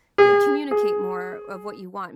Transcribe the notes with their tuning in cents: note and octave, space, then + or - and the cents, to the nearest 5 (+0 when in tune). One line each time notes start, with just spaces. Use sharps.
G#4 -40
G#4 +5